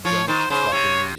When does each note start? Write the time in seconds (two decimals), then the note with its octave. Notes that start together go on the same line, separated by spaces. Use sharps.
0.05 F3 C#5
0.28 D#3 C5
0.50 C#3 C5
0.73 C3 C#5